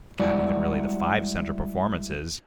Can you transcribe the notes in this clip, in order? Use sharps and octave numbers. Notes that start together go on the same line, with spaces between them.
G3 G#3 E4 F#4 D5